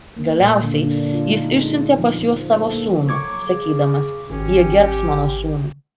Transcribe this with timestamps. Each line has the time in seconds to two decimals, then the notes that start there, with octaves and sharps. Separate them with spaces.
0.17 A#3
0.41 A#2
0.63 D3
0.84 D4
1.14 F4
1.29 D#4
1.45 G#3
1.98 F3
2.19 F3
2.53 A4
2.72 A#3
3.09 F#3 C#6 D6 G#6
3.46 C#3
4.30 G#1 C#4 G4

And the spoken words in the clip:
galiausiai Jis išsiuntė pas juos savo sūnų, sakydamas, jie gerbs mano sūnų.